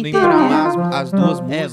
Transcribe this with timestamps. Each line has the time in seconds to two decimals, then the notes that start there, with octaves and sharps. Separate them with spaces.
0.14 G4
0.23 F4
0.33 D#4
0.43 C4
0.54 D#4
0.65 F4
0.76 F3
1.13 G3
1.20 F3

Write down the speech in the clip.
não entender... as, as duas É, músicas.